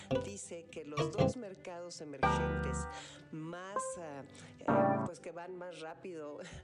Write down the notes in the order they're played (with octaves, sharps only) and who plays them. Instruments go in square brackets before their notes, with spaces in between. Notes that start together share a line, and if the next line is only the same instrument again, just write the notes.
[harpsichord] C3 B4
E4 A#4 D#5 A#5 C#6 D6
G2 D#3 E3 G#3 C4
[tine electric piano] D2 F3 [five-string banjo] B3 G5 A5 [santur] G4 A#4
[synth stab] C5
[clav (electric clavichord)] A2 C#3 G3 [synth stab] A#3 D4 [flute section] D5 G5